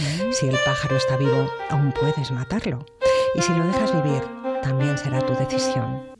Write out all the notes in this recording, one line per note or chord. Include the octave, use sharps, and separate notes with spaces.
C5
D5
C5
A#4
G4
A#4
C5
F4
C4
A#3
C4
D4
C4
C4